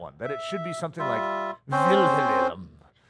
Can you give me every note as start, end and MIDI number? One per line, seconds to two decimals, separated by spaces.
0.25 0.80 76
0.99 1.51 55
0.99 1.51 65
0.99 1.51 76
1.72 2.48 60
1.72 2.48 61
1.72 2.48 72